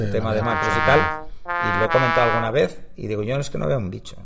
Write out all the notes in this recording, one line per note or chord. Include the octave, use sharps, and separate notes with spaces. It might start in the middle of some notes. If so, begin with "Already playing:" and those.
D#3
F3
E3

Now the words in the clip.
este tema de macros y tal, vez. y lo he comentado alguna vez, y digo, yo es que no veo un bicho,